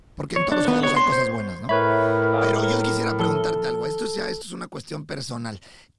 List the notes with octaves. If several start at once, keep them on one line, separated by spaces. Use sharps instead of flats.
C#5
D4
B3
C#5
C6
C5
A2 A#4 B4 C#5 E5 B5
F3 A4 G7